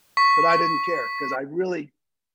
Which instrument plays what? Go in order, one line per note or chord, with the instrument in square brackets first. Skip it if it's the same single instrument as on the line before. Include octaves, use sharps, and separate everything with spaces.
[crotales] C#6 B6